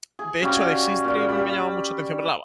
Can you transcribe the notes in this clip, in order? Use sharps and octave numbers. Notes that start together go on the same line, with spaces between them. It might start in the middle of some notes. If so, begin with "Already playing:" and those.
G#4
C#3 G3 F#4 G4
A#2
G3 B5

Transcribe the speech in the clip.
de hecho, de Six Dream me llama mucho atención verla.